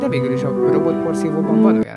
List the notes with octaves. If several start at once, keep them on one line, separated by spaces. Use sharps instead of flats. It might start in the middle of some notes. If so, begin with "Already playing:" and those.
Already playing: B3
C3
G3
F#4
E4
A3 E4